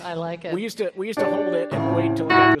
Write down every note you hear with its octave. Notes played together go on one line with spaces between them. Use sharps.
D4 G4 C#5
D2 A2 C#3 C4
A2 G3 E4 F#4 A#6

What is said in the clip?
I like it. We used to we used to hold it and wait till it got to a